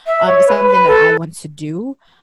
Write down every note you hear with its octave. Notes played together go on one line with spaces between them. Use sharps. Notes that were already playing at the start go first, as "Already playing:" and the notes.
E5
C#5
B4
B4
A4